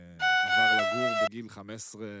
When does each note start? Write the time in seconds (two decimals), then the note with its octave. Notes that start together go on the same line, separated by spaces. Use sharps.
0.21 F#5
0.50 F#5
0.78 E5